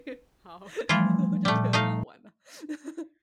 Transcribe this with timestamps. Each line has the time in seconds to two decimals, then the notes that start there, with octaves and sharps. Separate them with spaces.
0.89 E3 F3 G3 A3 E4 F4
1.45 A#2 G3 A3
1.73 A3 D#4 F5